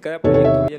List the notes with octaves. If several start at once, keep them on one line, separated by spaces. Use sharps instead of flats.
E2 C3 D#3 A4 C#5
A4 C#5
C#5 E5